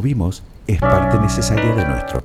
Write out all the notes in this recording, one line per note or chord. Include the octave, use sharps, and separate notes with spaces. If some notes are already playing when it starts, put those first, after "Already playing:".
B1 C#4 D5 E5
D#4 B4 B5
G5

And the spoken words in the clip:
vimos, es parte necesaria de nuestro